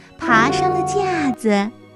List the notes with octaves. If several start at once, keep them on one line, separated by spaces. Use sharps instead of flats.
E4
F2 D3 G3 F4
F#4
F#4